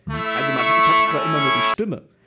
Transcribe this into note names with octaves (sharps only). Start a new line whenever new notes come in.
A3 E4
C#6
A3 C#4 E4
C#6